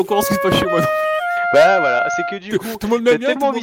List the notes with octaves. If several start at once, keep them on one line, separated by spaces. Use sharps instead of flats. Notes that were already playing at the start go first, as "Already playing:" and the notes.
C#5
D#5
F5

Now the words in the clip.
au courant de ce qui se passe chez moi non. Bah voilà, c'est que du coup, tout le monde t'as bien tout tellement le monde